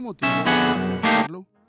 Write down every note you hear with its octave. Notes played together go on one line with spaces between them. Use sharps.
B1 C#4 E5
F2 D3 B3 G#4 E5 F#5
F#2
A3 A#3 D#4 G4 F5